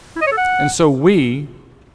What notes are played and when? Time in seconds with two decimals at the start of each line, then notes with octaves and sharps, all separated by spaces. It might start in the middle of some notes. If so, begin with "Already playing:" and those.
0.16 E4
0.21 D#5
0.27 C#5
0.32 A4
0.37 F#5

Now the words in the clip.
And so we,